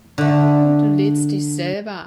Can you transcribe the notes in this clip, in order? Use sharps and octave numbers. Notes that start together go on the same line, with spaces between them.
D3 A3